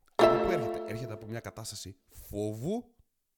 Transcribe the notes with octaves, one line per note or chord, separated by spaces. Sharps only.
A3 F4 E5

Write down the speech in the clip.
από πού έρχεται, Έρχεται από μια κατάσταση φόβου,